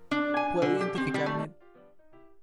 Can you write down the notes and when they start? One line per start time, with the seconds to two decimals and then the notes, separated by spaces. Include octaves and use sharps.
0.11 D4
0.37 G#5
0.62 D3
0.81 G4
0.97 C4
1.14 G3
1.26 A3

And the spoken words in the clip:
puedo identificarme